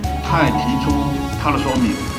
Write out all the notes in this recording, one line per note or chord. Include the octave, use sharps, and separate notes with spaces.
D2 F#5
G5
D3 B5
A5
A3 F#5
D2
A1
A2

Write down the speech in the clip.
他也提出他的说明。